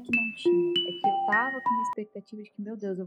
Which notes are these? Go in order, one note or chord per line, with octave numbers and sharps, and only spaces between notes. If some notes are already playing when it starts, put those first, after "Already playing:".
E7
F4
F#7
G5
A#6
B5